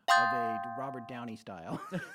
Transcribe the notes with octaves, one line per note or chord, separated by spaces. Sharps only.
F5 G5 C6 D#6 G6 A6